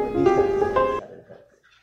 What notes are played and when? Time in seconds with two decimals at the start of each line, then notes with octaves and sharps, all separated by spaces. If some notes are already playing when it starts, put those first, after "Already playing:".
Already playing: G#4
0.14 F4
0.26 G4
0.38 G#4
0.61 G#4
0.76 C5